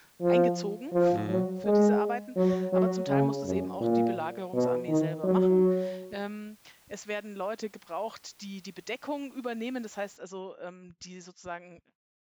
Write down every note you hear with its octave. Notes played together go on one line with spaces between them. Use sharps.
F3
F3
F#3
G#3
F#3
F#3
C#3
F#2
A#2
B2
D#3
F#3